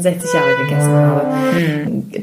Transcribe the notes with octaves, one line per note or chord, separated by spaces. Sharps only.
B4
D3
C4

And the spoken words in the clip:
60 Jahre gegessen habe? Mhm.